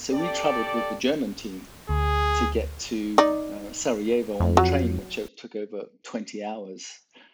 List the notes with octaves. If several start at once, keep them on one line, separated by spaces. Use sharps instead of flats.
G4 A4 D5
D2 G#4
D#4 D5
F2
F#3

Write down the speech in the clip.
so we travelled with the German team to get to uh, Sarajevo on the train, which took over twenty hours